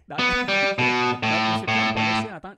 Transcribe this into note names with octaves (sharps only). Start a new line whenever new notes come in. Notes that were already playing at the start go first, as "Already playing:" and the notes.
B3
G3
B2
A2
A2
A2